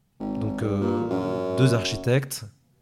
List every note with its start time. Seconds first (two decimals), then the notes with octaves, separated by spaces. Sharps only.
0.20 G#1
0.61 G2
0.81 A#2
1.11 F#2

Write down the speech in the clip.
Donc euh, deux architectes,